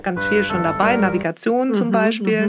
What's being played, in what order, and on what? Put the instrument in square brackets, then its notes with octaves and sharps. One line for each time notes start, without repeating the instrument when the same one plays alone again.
[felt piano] G2 [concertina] B4
[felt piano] G#1 [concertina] A4
[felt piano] G3 [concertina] A#4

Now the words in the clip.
ganz viel schon dabei, Navigation zum mhm, Beispiel.